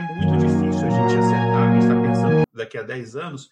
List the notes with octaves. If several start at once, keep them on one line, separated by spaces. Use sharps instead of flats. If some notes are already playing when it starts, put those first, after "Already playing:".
Already playing: G#5
F#2 D#3 F#3 A#3
A#2 F#3 A#3 A#5
G#5
A#2 F#3 A#3
D#3 A#3 G#5